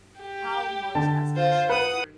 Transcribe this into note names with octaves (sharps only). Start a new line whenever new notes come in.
G4
D3 A5
F4 C5
B4 F#5 D#6